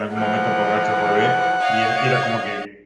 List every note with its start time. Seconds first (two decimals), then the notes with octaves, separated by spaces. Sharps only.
0.15 E3 F3 F#5
1.60 C#5 D#5 F5